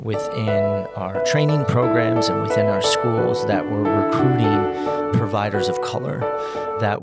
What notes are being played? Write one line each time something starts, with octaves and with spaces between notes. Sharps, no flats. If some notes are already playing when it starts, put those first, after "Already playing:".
A4 D5
B4 E5
B4 E5
A4 D5
E4 A4
A4 D5
B4 E5
A4 D5
F#4 B4
D4
E4 A4
D4 F#4
A4
D4 F#4
A4 D5
F#4 B4
A4 D5
A4 D5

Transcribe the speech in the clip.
within our training programs and within our schools that we're recruiting providers of color, that